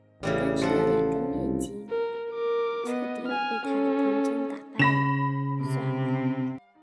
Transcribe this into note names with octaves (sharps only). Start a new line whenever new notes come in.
A1 C#3 E3 G3
F3 A4 F#5
C2
A#4
A#4 D6
B3 D#5
G#5 F6
C#4 A4
C#3 B5 A#6 E7
C3 C4